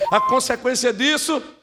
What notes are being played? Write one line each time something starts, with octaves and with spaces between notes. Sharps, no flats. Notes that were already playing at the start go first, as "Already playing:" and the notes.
D5
A#5
C6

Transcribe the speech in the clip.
A consequência disso,